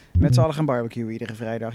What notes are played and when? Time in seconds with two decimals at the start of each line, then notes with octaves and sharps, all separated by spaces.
0.15 F2
0.22 E3
0.30 B2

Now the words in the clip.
met z'n allen gaan barbecuen iedere vrijdag.